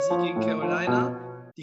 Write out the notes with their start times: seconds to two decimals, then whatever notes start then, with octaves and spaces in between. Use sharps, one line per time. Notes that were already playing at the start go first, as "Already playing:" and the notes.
Already playing: C#5
0.10 F3
0.36 A2
0.62 F3
0.87 B2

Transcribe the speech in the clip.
Sieg gegen Carolina. Die